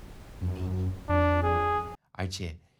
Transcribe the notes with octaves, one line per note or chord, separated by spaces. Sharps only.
F#2
F2 D4
G#4